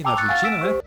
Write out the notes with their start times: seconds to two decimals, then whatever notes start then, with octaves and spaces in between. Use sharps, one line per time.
0.05 G5 A5 A#5 D6 E6 F7
0.17 C#6 E6 F#6 A6 C#7
0.28 F5 F#5 G#5 C#6 F6 A6
0.44 E6 B6 D7 E7
0.61 G4 C5 C#6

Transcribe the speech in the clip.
e na Argentina, né?